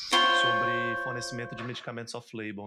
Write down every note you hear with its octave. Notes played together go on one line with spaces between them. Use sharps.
F4 C5 C#5